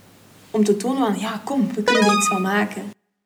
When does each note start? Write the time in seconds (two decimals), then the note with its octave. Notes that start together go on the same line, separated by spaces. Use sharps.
1.88 B4
1.95 D#5
2.02 G#5
2.09 D#6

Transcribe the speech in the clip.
om te tonen van, ja, kom, we kunnen er iets van maken.